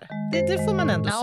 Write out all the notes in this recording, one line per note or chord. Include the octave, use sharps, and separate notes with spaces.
D#3 G#3
F#2 C5
D#3 G#3
A2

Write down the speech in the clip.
Det, det får man ändå säga.